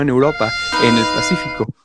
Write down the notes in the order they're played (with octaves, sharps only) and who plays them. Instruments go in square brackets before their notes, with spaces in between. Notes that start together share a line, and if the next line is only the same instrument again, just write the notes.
[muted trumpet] F5
[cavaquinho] D#4 B4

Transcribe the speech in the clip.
En Europa, en el Pacífico.